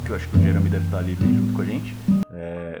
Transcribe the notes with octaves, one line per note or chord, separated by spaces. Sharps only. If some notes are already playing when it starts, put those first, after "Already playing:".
Already playing: E2 B2
F#2 E3 A3
A2 G3 B3
G3